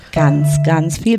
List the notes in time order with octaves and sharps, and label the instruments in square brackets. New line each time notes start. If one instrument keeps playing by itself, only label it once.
[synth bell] D3 E5